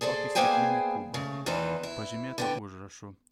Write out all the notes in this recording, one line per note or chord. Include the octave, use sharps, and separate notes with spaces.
G#4 A4 C5 D5
A#3 B3 G#4 C5 G5 G#5
C#3 A3
E2 D#3 E3 D#4 B4 C5
E4
D3 B3 G5